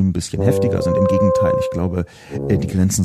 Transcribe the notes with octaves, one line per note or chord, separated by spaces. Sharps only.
G2
C5
C#2